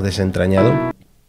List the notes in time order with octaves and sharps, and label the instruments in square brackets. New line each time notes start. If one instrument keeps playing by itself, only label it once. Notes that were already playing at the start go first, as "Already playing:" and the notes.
Already playing: [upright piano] B2
[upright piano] B2 F#3 A#3 D#4 [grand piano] E4